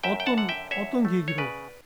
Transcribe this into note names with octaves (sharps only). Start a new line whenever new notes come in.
F#2 E5 G5
G5
F#5 A5
D3 F#5
E5 G5
E2 C#5 E5
A3
C#5
C#3 B4 D5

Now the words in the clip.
어떤 어떤 계기로?